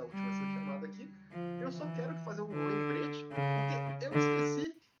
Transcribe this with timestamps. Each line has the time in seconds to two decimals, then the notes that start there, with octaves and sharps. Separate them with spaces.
0.13 G3
1.33 F3
1.73 E3
2.52 D3
3.33 C#3
4.13 D3